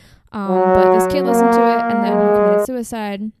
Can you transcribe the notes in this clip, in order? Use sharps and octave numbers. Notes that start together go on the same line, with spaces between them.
F#3
A#3
G#3